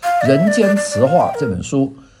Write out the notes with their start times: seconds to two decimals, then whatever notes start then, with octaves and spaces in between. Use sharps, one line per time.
0.04 F5
0.21 D5
0.26 E5
0.47 D5
0.62 D5
0.76 D5
0.91 D5
1.06 F5
1.21 G5
1.34 A#4